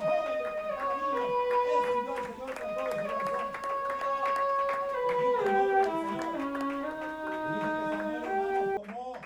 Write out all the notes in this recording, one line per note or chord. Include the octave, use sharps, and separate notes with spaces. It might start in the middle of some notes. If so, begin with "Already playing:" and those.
Already playing: D#5
C#5
B4
D#5
C#5
C#5
B4
G4
E4
C#4
D#4
G4